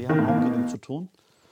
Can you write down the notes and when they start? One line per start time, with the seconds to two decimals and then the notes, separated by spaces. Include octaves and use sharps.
0.09 D#3
0.19 A2
0.28 A#3
0.38 B2